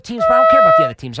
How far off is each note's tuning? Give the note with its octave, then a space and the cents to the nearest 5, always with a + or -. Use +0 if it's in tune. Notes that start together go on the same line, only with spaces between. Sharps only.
E5 -30